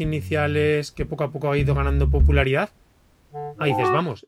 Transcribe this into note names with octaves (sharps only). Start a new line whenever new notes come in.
F#2
D#3
C#2
D2
D3
G#2
G5 A5
F#4 D6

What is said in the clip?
iniciales que poco a poco ha ido ganando popularidad? Ah, dices, vamos,